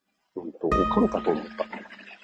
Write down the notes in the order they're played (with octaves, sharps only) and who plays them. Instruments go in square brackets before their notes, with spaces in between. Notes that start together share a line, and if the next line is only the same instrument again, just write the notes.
[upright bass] A3 F4 [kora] D#5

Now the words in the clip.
ほんと、おかんかと思った。